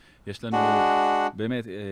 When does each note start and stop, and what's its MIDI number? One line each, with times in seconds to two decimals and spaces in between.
0.53 1.27 56
0.53 1.27 62
0.53 1.27 66
0.53 1.27 78